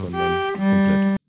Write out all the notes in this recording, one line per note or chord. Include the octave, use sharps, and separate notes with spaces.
G4
G3